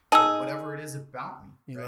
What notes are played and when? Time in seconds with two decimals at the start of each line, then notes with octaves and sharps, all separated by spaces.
0.12 D#4 G#4 A5 E6